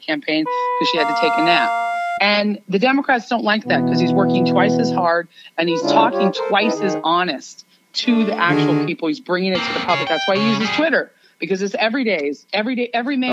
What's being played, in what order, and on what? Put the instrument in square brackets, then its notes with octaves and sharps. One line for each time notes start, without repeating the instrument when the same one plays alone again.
[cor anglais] B4
[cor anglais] A#3 [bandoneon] F5
[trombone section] B2 E3 B3
[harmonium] B4
D3 G#3 C#4 D4 E4 F4
G3 F4 G4 C#5
A4 A#4 C5
C4 D#4 E4 B4 D#5 A5
D#3 D#4 G#4
[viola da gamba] A3 D4
[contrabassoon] D3 [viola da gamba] D#3 F#4 G#4
[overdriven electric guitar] A#3 C4
G#4 C#5
G5
C#3 C#5
G3 G#4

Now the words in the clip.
campaign because she had to take a nap. And the Democrats don't like that because he's working twice as hard and he's talking twice as honest to the actual people. He's bringing it to the public. That's why he uses Twitter because it's every days, every day, every man.